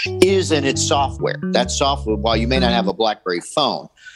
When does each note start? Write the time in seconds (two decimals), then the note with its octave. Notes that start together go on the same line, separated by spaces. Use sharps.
0.06 G2 F#4
0.29 G2
0.51 D3 E4
0.75 G2
0.96 D2
1.19 D3
1.43 F#3
1.65 D2
1.87 C#2
2.10 C#2
2.33 C#2
2.56 F#3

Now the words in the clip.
is in its software. That software, while you may not have a BlackBerry phone,